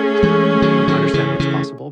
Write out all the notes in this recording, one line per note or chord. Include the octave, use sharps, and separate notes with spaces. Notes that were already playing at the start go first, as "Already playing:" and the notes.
Already playing: A3 C#4 G#4
E3 G#3
D#3 F#3
D#3 F#3
C#3 E3
C#3 E3